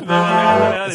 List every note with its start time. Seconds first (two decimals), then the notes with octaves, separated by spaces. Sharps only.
0.08 F3
0.28 A3
0.48 G2